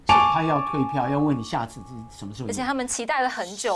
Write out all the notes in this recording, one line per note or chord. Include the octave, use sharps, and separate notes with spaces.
G#5 A5 C#6 D6 D7 F7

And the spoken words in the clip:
是，他要退票，要问你下次是什么时候。而且他们期待了很久。